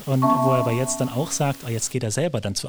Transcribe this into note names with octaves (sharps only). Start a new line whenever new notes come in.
B3 C#4 E5 A5 C#6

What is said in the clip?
Und wo er aber jetzt dann auch sagt, oh, jetzt geht er selber dann zu